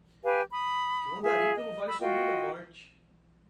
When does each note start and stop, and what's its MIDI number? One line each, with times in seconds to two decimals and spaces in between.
0.24 0.41 67
0.24 0.41 71
0.24 0.41 77
0.24 0.41 80
0.51 1.21 83
0.51 1.21 87
1.21 1.54 65
1.21 1.54 68
1.21 1.54 76
1.57 1.79 75
1.87 1.99 83
1.87 1.99 88
2.01 2.50 65
2.01 2.50 66
2.01 2.50 75
2.01 2.50 79